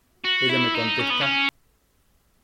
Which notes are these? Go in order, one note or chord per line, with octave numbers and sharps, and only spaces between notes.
F#4
E4
D#4
C#4
B3
C#4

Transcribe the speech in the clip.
Ella me contesta,